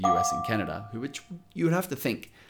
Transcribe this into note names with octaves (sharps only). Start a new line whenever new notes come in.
F5 F#5 D6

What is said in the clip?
US and Canada, which you would have to think